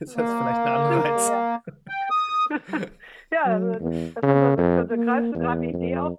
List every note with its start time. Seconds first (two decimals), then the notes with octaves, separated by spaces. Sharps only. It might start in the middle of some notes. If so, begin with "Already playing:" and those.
0.16 A#3
1.89 G5
2.10 D#6
3.45 F#3
3.80 E2
4.23 C#3
4.58 F2
4.91 A#3
5.35 E2
5.73 F2